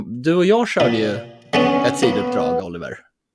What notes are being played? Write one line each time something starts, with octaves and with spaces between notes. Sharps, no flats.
A#2
D3 G#3 B3 C#4
A#3 B3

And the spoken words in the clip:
du och jag körde ju ett sidouppdrag, Oliver.